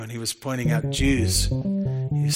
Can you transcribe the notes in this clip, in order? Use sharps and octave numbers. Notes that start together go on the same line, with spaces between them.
D#3
C#3
D#1
F#2
F#1
C3
G3
C3
D3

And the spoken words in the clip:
and he was pointing out Jews. He's